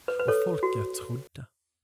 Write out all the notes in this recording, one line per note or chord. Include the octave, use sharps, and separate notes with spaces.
B4
B4
A4 C#5
F#4